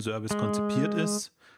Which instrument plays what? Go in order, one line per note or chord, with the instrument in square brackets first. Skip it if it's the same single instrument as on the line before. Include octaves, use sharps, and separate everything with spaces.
[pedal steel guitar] G#3